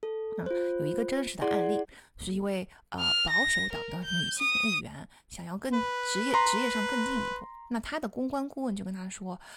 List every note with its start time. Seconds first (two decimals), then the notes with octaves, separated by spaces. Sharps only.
0.03 A4
0.46 F4 C5
1.41 E4 G#4 D5 F#5 C6
3.00 F6
3.30 A#6
3.73 A#4
4.05 G6
4.39 D#6
5.73 B4
6.34 A#5 C6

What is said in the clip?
啊，有一个真实的案例，是一位呃保守党的女性议员，想要更职业职业上更进一步，那她的公关顾问就跟她说，